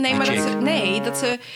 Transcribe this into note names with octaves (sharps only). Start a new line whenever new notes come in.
C#3 G#3
D#3
C#3